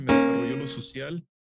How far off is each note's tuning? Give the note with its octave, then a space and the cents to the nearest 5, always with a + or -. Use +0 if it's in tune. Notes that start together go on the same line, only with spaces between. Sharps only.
A#3 +0 C#4 -25